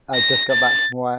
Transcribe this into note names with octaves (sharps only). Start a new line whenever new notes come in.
A#6
A6